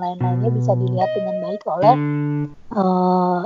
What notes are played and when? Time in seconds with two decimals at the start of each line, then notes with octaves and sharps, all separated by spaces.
0.21 B2
1.01 D#5
1.82 D3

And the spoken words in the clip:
lain-lainnya bisa dilihat dengan baik oleh uh,